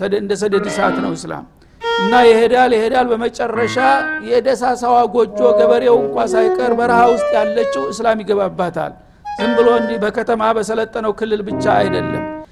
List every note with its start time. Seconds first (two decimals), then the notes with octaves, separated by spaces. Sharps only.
0.53 G#3 G#4 A#4
0.66 D4 A#4 D#5 F5
0.82 C4 E4 A4 A#4
0.96 A3 G4
1.82 A#4
3.55 A2
3.78 D#4
5.31 G#3
5.84 C#3
6.11 B3
6.28 F#4
6.61 A#3
6.75 F#2
7.02 E5
7.17 D5
7.57 C#5
9.25 G#5
9.39 B3 A#4 D5 G6
11.50 F#2 C3 F#3 D#4